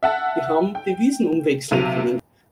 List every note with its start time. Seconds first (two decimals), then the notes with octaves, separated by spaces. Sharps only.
0.03 E5 F#5 A5
0.75 G5
1.71 B1 C3 F#3 D#7 F7